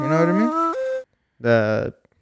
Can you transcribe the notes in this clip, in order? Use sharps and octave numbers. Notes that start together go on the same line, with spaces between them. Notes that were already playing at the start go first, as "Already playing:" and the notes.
Already playing: D#4
E4
C5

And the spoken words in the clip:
You know what I mean? The